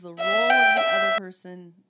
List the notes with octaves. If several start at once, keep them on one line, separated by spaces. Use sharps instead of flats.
E5
G5
E5